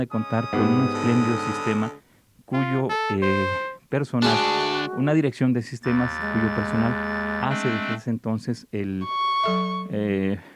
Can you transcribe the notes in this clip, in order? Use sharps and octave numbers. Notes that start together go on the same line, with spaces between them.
G#3 C#4 D#6
G#2 B3 G4
D3
F4
A4
C5
D2 G#3 D4 F#4 G#4
D#2 A6
G#3
A3 C4 D4
C#6
F#3 A4 E5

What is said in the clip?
de contar con un espléndido sistema cuyo eh, personal, una dirección de sistemas cuyo personal hace desde ese entonces el eh,